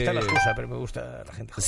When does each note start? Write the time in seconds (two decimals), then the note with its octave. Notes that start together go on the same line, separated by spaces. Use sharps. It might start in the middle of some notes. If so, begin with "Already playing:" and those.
0.21 E6
0.28 C6
0.36 G5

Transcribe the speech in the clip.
Esta es la excusa, pero me gusta la gente joven.